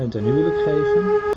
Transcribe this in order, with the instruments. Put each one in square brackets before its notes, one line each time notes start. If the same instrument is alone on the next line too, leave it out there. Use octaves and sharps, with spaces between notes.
[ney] G#4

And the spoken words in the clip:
en ten huwelijk geven,